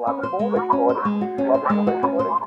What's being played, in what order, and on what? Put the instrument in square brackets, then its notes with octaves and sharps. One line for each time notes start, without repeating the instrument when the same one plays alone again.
[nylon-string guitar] C#4
C5
G#3
F#4
C#4
C5
G#3
F#4
C#4
C5
G#3
F#4
C#4
C5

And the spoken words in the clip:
lado bom da história. O lado bom da história é que